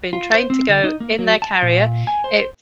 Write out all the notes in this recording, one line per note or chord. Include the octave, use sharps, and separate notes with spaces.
F4
C5
C4
D3
D#4
A#3
F#3
A5
A#2
G#5
C5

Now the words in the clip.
been trained to go in their carrier, it